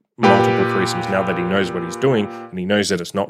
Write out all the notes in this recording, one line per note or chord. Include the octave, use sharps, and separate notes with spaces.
A#2 G4 B4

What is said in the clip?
multiple threesomes now that he knows what he's doing and he knows that it's not